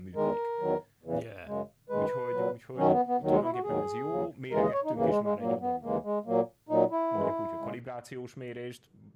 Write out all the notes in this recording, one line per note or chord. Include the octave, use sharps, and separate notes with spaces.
E2 D#3 G#3 A#4
E2 D#3 F#3
E2 C#3 E3
F#2 C#3 G#3
F#2 D#3 G#3 B4
A#2 F#3
F#2 D#3 F#3 C#4
B3
B3
D#2 D#3 F#3
G#3
E4
F#4
D#2 D#3 F#3 G#4
D#2 C#3 F#3
D#2 C#3 E3 G#3 A#4
D#5
C#5
D#4
D#2 C#3 E3 A#3
G#3
G#3
A#2 F#3 A#3
B3
D#2 C#3 E3 G#3 A#3
G#3
A#2 F#3 A#3
A#2 F#3 D#4
E4
F#2 E3 G#3
C#3 G#3